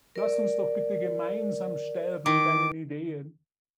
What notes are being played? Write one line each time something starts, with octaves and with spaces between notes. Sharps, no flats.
A#4 D5
D#3 D6